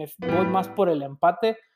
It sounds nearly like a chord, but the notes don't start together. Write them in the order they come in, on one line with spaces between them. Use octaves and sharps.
B3 A2 G3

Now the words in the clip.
voy más por el empate,